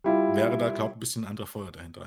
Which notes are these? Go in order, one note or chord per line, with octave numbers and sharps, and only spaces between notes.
G3 E4 F4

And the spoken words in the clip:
wäre da, glaube ich, ein bisschen anderer Feuer dahinter.